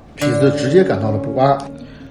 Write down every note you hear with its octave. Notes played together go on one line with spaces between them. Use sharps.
D3 C#4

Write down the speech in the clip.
痞子直接感到了不安。